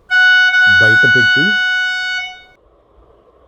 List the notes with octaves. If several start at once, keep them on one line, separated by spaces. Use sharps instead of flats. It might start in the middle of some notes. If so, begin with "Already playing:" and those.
F#5
F#5